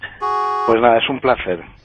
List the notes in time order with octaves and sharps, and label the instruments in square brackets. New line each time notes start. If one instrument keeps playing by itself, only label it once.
[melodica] F#4 G#4